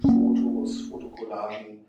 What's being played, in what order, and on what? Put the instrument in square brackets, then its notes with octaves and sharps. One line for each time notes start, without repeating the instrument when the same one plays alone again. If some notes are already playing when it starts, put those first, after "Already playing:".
[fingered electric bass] A#3 C#4